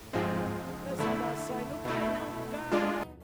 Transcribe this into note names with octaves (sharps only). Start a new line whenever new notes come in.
G#2 F3 G#3 C4
D3 A3 E4
B2 A3 E4
G#3 D4 F4